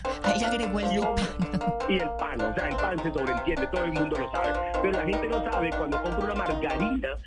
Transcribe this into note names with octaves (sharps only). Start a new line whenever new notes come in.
D3 C4
F3 D4
A#3 D4
D3
F3
A#3
D3
D3
A#3
D3 C4
A#3
D3
F3 D4
C3 D4
C4
A3 D4
C3 D#4
C3
F4
C3
C3 D4
C3 D4
C3 D4
C3 C4
F3
D4
F3
D#3 C4
D#3 D4
G3 D#4
A#3 D#4
A#3 C4
D#3 D4
D#3 F4
G4
A#3
G4
G3
F4
F4
D#3 D#4
D#3 G4
F4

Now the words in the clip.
ahí agregó el, pan. Y el pan, o sea, el pan se sobreentiende, todo el mundo lo sabe. Pero la gente no sabe cuando compra una margarina,